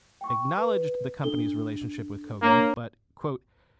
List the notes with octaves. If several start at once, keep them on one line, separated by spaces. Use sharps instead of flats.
G5 C#6
B4
D4 A4 G7
A#3 D4 C#5